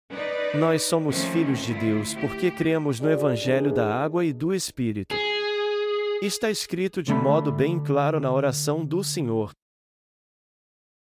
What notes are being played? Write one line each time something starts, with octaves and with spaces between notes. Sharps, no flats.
D#4 B4 D5
D#3 F3 A3 C4 C#4
D2 E4 F4
G4
G#2 G#3 F#4 G#4 D5
A2 D#3 E3 D4 G#4
G#4
D3 A3 B5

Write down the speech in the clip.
Nós somos filhos de Deus porque cremos no Evangelho da Água e do Espírito. Está escrito de modo bem claro na oração do Senhor,